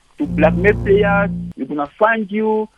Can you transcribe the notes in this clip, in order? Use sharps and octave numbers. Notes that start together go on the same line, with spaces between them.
A#1 F2